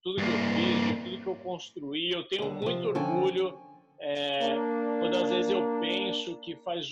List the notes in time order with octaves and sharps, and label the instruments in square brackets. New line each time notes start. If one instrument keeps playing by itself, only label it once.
[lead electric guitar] G2 A#3
[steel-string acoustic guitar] D#2 D3
C3 F3
D3 F3 C#4 A4 G5 G#5
[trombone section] A#3 D4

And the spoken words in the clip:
tudo que eu fiz, de tudo que eu construí. Eu tenho muito orgulho é, quando às vezes eu penso que faz